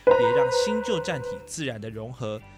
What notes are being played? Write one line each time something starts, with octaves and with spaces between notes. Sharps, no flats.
B4 C5 A#5